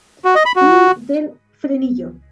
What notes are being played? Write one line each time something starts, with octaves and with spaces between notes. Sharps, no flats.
F#4
D#5
B5
F#4